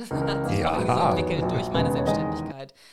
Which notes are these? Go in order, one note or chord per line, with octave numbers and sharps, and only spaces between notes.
C#2 C#3 E3 A#4
A#4
A#4
E2 D#3 A#3
A#1 G#2 F#3 B3
E2 D#3 F#3 B3 C#5
A#1 A#2 F#3 A#3
E1 D#2 C#3 G#3 B3
C#5
E2 D#3 G#3 D#5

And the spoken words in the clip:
Das hat sich Ja. auch irgendwie so entwickelt durch meine Selbstständigkeit.